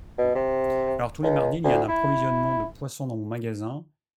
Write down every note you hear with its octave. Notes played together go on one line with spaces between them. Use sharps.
B2
C3
C#2
D2
E4